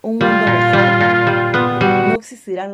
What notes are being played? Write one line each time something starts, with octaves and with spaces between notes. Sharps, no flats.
G3 F4
A#2
G3
A#2
G3
B3
G4
G3 F#4